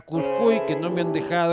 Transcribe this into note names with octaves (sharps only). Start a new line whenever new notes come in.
C#3 C5
E4 G#4 A4 B4
A#2 E3 G3 C#4 D4 G4